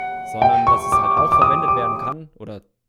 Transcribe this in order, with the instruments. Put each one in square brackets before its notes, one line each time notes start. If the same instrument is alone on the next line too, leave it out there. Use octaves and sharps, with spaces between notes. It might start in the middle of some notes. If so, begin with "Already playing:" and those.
Already playing: [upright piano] F#5
G5
C#6
D6
D6
D6
D#6
D6